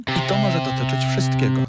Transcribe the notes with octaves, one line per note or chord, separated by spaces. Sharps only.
C3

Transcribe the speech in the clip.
I to może dotyczyć wszystkiego.